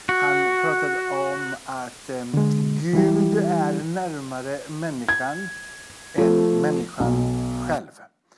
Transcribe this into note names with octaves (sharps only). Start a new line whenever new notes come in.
F#4
D3 G#3
E3 G3 E4 G4
G#6
F3 A3
B1 B2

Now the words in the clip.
Han pratade om att eh, Gud är närmare människan än människan själv.